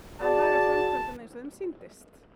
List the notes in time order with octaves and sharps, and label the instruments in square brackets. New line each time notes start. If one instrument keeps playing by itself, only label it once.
[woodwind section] F#4 G#4 [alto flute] D5 [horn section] A5